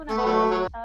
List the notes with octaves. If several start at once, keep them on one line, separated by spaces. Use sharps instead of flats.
A3
B3
F#3 A3
F#3